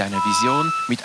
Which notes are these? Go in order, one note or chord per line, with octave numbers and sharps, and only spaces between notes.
B5 E6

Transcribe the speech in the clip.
einer Vision, mit